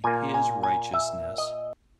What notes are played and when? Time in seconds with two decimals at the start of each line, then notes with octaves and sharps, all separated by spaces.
0.04 A#2 A#3 G#5
0.34 G#5
0.63 G#5
0.94 E5
1.38 D#5